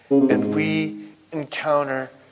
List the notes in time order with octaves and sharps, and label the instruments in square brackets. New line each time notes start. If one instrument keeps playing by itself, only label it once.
[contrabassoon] C#3
C3
G#2